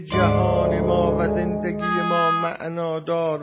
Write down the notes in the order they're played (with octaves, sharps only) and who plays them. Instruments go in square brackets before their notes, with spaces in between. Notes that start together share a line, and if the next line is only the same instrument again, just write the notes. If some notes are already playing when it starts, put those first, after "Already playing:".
[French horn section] D2 [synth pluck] G#2 D5 C6 [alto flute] G#3
[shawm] G#4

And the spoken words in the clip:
جهان ما و زندگی ما معنادار